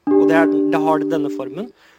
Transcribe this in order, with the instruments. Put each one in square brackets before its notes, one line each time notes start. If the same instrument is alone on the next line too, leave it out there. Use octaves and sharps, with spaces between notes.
[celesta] D4 G4